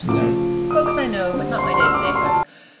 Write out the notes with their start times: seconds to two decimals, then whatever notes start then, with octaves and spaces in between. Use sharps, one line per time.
0.09 C#3 F3 A3 D6
0.71 D#6
0.86 D6
1.33 D3 G3 C4
1.58 C6
1.64 C#6
1.74 C6
1.80 F6
1.85 E6
1.95 D6
2.05 C#6
2.16 C6
2.26 A5